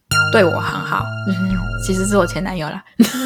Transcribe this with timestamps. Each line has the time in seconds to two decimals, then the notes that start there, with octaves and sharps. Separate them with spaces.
0.11 G#2 D#3 F6
0.68 D3
1.00 A2
1.50 F1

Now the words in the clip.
对我很好，其实是我前男友啦，